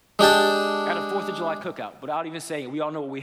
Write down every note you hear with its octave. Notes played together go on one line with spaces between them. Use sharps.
G#3 D4 G4 A5